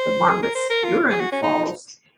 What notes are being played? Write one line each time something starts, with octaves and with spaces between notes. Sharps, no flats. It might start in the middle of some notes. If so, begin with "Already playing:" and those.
Already playing: C5
G#4
A#4
C5
A#4
F4
G#4
F#4
C#4
D#4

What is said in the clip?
the marmot's urine falls.